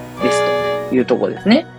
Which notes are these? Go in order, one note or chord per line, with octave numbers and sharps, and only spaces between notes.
G#4 D5